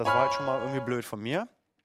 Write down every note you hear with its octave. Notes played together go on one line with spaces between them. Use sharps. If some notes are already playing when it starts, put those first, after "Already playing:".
C#5 G#5 B5 F6